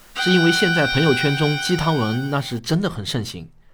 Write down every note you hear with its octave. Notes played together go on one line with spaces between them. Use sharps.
F#5 G5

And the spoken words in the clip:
是因为现在朋友圈中鸡汤文那是真的很盛行。